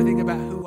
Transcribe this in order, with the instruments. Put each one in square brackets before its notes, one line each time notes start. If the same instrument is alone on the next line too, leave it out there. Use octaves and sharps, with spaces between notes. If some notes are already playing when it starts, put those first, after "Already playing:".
Already playing: [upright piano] D#2 D#3 A#3 F4